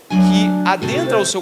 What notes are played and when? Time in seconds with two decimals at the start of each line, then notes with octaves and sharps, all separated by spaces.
0.10 D2 F#3 D4 G#5
0.82 D2 C3 F#4 A4
1.06 C5